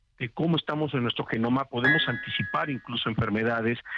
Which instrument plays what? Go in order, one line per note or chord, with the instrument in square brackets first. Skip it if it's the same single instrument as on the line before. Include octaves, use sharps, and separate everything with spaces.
[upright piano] G#6 A#6 B6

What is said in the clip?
de cómo estamos en nuestro genoma, podemos anticipar incluso enfermedades,